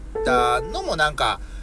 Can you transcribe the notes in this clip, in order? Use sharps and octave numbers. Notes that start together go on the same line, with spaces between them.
A4
B3
A4